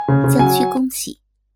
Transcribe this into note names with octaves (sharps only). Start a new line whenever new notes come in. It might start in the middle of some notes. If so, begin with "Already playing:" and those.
Already playing: G#5
C#3
C#3
F#3 G#5